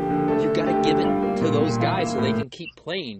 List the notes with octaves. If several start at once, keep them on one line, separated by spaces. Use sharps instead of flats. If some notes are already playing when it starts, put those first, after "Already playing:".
Already playing: D3 F3 A#3 G4
D3
A3 A4
D3
A3 G4
D3
G3 F4
A#3
A#2
A#2
E3 F4
A#3
A2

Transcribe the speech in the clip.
you've got to give it to those guys so they can keep playing.